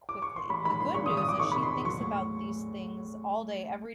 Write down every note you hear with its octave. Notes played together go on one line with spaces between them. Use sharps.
D6
C#6
C6
A1 B5
D#3 B5
G2 C6
G#1 C#6
D#6
G#1
D#6
G#1 D6
D#3 C#6
C3 B5
C6
E2
F#3 C#6
A2